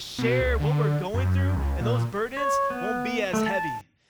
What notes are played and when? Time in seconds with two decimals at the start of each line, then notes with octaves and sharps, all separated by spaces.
0.19 B2
0.41 C#2
0.60 D3
1.14 F#2
1.57 C#2
1.81 A#2
2.37 C#5
2.70 B3
3.34 A3
3.46 A5